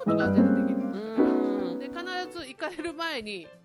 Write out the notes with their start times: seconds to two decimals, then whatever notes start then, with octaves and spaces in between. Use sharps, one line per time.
0.06 G#2 E3 D#5 E6
0.20 G2 F#6
0.36 G3 G#3 A#3 C4 C#4
1.17 B3 C#4 D#4 F#4 B4